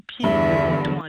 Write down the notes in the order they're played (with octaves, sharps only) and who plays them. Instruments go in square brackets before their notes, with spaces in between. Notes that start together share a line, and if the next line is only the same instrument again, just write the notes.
[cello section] E2 D3 [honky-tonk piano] G2 [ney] E5